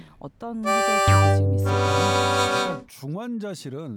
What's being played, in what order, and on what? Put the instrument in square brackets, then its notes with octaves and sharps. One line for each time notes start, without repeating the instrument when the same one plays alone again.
[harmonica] G4 D5
[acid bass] G2
[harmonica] G3 B3 C#4